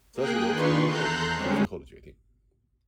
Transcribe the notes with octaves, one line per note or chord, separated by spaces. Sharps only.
A#3 G#4 G5 F#6
D#3 D4 F4 B4 C6 C#6
E2 A4 A#5 C6 F#6 G6
D3 G3 G#3 C4 C#4